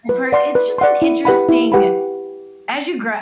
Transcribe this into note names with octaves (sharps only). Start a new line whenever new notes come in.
B4
D5 F#5 C6
B4
D5 F#5 C6
E4
G4 B4 F#5 B5
E4
G4 B4 F#5 B5